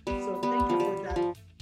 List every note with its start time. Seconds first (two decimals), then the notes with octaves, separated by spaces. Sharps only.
0.07 G3 B3
0.43 G3 B3
0.70 F3
0.80 G3
1.16 F3